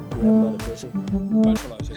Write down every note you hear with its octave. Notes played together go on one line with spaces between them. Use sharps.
A3
G3
G3
A3